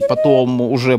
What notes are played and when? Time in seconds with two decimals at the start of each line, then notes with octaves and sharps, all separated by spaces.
0.01 C#5
0.08 D5
0.16 D#5